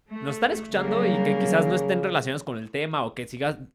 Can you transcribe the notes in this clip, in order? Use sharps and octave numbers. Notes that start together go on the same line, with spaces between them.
A3
C#3 F#3 G3 A#3